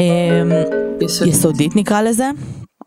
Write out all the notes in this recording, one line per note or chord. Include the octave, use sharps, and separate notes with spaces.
F3 C#5 F5
C#4
G#4 C#5
C#4
A#4 D#5
C#4
A#3 G#4 C#5
C#4
F3
F3
C#4
A#3
D#3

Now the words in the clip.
יסודית, יסודית נקרא לזה.